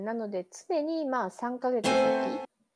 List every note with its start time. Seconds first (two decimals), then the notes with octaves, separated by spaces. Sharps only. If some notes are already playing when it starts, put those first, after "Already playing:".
1.84 A3 B3 C4 A4 C5 G#5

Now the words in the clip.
なので、常にまあ3ヶ月先